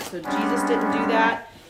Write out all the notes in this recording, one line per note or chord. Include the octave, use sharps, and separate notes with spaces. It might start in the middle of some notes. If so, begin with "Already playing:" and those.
G3 G#3 B3 C#4 D4